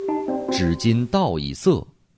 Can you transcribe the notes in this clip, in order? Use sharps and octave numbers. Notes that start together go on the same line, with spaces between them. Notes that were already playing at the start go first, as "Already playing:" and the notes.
Already playing: G4
D#4 A5
C4 D5
C4 F#4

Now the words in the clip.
只今道已色，